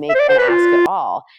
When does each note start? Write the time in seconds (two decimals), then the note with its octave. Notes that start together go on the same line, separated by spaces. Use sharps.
0.09 E5
0.15 C5
0.19 D5
0.29 C5
0.39 B4
0.49 F4